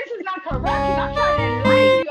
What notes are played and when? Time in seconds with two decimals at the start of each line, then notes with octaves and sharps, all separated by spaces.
0.51 F#1 C2
0.65 C#4
1.16 D5
1.38 G#2 A#4
1.65 G#3 C4 D4 C5